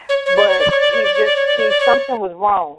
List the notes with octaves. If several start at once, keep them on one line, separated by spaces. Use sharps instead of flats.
C#5
C#5
D5
C#5
D5
C#5
D5
C#5
D5
C#5
D5
C#5
D5
C#5
D5
C#5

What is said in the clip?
but he just he something was wrong.